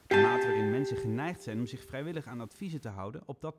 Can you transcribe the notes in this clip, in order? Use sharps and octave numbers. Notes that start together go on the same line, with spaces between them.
G4 F5 G#5 A5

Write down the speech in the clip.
De mate waarin mensen geneigd zijn om zich vrijwillig aan adviezen te houden, op dat